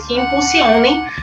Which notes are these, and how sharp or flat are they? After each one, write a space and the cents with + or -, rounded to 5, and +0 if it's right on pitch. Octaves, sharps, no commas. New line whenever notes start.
F#5 -5